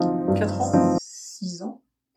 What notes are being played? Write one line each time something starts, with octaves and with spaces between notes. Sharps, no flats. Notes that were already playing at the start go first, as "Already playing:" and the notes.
Already playing: F3 C4 D#4
G2
F3 C4 D#4